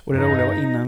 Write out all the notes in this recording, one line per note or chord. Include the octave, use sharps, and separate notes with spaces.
G2 D#4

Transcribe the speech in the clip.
Och det roliga var innan